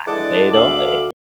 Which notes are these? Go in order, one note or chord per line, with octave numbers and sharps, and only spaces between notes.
D3 E3 G#3 D4 D#5 F#5 A5 D6
D2 E5 F5 D6 F#7